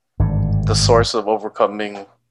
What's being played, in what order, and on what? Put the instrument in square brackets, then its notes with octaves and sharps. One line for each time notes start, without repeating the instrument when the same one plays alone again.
[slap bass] G#1 G2 D3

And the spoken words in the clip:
the source of overcoming